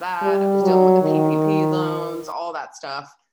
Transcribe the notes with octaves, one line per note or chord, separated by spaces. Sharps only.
G3
F#3
D#3